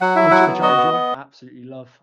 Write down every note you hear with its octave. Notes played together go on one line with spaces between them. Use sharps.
F#3 F#5
E4 E5
F#3 F#5
B3
F#4 D#5
B3
B3